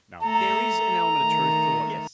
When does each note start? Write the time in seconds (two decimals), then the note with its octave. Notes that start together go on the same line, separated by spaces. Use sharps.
0.22 A3 A4 A#5
1.20 D#3 A3